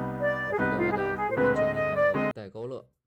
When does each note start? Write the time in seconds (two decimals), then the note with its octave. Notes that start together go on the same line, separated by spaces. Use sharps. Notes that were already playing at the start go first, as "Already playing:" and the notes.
Already playing: C2 C3 G3 B3 D#4
0.20 D5
0.52 G#4
0.58 C2 C3 G3 B3 D#4 B4
0.78 F4
0.91 G#4
0.97 G4
1.17 G#4
1.30 C5
1.37 D2 D3 G#3 C4 B4
1.56 D#5
1.75 D#5
1.95 D5
2.14 D3 G#3 C4 D#5